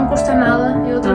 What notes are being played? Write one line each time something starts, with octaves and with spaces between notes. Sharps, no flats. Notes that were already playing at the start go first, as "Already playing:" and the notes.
Already playing: D2 F5
D5
D2 E5
F5
D3 E5
D3